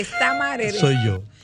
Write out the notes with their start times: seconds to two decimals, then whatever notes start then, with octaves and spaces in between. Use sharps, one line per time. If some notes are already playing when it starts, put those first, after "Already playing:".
0.12 F5
0.77 F#5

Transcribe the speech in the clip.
está mal eres Soy yo.